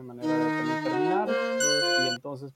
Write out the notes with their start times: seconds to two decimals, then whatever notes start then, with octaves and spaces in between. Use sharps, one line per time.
0.22 D#3 D#4
0.92 F#4
1.26 A#3 C5
1.60 D3 F#6
1.81 F4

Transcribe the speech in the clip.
manera de también terminal y entonces